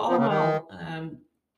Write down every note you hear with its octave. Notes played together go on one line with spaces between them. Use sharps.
F3
C#3
D#3